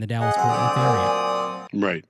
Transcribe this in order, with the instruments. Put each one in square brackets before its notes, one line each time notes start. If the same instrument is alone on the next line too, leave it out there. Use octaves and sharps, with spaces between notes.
[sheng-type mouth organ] G#4 D#5 F#5 [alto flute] G#5
[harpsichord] F#3 F#5 [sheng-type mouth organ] C4
[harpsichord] D3 G4 [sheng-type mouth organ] C4 D5 D#6
[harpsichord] A#2 F#3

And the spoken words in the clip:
the Dallas Fort Worth area. Right.